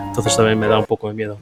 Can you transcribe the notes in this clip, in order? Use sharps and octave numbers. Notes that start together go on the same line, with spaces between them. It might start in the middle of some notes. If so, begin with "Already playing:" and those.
Already playing: G2 F5 G#5 A#5
F3 C#5 F5
C5
A#4 C#5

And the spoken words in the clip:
Entonces también me da un poco de miedo.